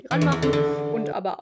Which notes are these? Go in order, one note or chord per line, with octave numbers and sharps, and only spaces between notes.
E3
E2
E2
D3
D3